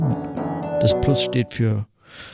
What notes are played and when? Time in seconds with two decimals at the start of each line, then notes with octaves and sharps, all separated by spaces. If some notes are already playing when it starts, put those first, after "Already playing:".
Already playing: F#1 E2 D3
0.11 C#4
0.36 F#1 E2 D3 C#4
0.63 D4
0.89 B2 F#3 B3 D4